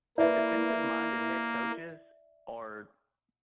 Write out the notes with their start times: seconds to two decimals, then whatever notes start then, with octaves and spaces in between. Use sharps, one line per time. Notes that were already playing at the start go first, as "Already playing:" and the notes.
0.18 A#3 E4 B4 D5 E5